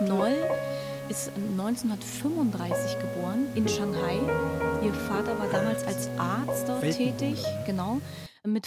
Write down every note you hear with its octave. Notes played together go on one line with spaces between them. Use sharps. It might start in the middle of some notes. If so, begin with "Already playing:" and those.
Already playing: C#3 G#3 C#4 D#5
C#5
D#5
C#5
A#2 G#3 B3
C#5
E2 D#3 A#3 C#4 G#4
B4
A#4
A#4
G#4
A#4
B4
B2 G#3 B3 C#5
C#5
F#2 C#3 E3 D#5